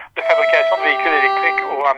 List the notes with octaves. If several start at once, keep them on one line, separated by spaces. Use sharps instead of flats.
E5
G4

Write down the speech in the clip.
de fabrication de véhicules électriques en